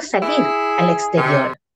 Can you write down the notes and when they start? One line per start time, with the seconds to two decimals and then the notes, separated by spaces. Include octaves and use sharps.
0.22 E4 G#4
1.17 C3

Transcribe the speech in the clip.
salir al exterior